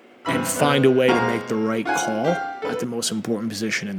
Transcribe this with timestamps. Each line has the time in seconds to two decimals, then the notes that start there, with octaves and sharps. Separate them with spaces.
0.25 G2 C3 E3 B5 E6
0.56 C3 B3
1.08 B2 G#3 A#3 C4 F5 A#5
1.85 F4 F#5 G#5
2.24 G4 F5
2.62 A4 B4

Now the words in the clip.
and find a way to make the right call at the most important position in